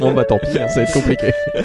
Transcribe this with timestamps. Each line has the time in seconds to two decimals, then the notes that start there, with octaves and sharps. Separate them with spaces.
0.01 A4
0.15 C#5
0.29 D5
0.43 D5
0.57 E5
1.15 D5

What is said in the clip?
bon bah tant pis. hein. ça va être compliqué.